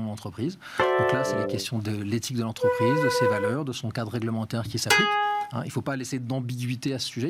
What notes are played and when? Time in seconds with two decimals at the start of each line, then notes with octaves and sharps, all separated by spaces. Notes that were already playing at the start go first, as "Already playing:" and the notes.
0.80 F#4 A4 C5 D5 E5
1.26 G2
2.60 B4
4.90 G#4